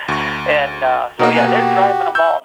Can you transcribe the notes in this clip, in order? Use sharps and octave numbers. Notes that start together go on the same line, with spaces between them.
D2 C#6
B2 A#3 D#4 F#4 A#4
C3 F#5 G#5
F#4 G4
C#6 E6 G6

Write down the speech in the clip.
And uh, so, yeah, they're driving them all.